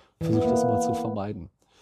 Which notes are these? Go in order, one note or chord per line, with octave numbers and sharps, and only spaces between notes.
E3
B3
A#3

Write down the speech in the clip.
versucht das immer zu vermeiden.